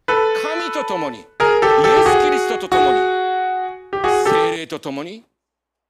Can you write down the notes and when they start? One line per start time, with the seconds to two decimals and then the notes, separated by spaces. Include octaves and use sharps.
0.08 A4 B4
1.40 G#4 A#4
1.62 G4 A4
1.84 G4 A4
1.96 G4
2.06 F#4 G#4
2.72 F#4 G#4
3.93 G4
4.04 F#4 G#4
4.25 G4 A4